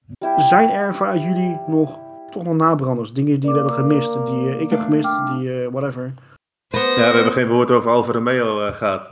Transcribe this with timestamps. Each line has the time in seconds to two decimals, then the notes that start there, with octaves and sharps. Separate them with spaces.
0.21 G3 E4 G4
3.44 A#3 A#4 D5 D6
4.71 A3 D4 F5
5.04 G5 D6 F6
6.74 B3 B4 C5 A#6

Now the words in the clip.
Zijn er vanuit jullie nog toch nog nabranders? Dingen die we hebben gemist, die ik heb gemist, die whatever. Ja, we hebben geen woord over Alfa Romeo eh, gehad.